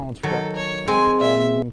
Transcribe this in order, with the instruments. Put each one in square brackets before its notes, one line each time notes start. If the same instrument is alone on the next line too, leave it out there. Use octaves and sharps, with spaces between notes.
[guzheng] D#3 F#3 [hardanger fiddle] A4
[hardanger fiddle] C#5
[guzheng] G#3 C4 [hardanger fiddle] G#5
[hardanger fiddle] E5